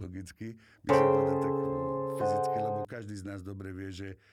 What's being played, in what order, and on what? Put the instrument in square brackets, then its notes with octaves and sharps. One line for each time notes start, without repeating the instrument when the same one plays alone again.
[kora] C#3 G5 [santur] G#4 A4 C5
[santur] C5 D#5 F#5